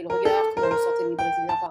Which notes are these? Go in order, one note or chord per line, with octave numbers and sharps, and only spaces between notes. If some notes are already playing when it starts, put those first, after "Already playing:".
A#4
A4
A#4
C5
A#4
G5
A5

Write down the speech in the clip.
le regard? Comment vous sentez les Brésiliens par